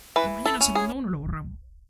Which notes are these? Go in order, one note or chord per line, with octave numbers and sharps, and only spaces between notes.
E3 B4
A4
C#4
G#4